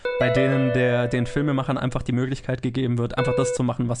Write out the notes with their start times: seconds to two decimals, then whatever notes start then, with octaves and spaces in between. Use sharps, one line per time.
0.05 B4
0.21 E5
0.37 D5
0.52 B4
3.18 B4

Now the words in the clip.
bei denen der, den Filmemachern einfach die Möglichkeit gegeben wird, einfach das zu machen, was